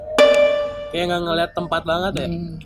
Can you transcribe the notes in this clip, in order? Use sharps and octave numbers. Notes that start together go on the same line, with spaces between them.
D5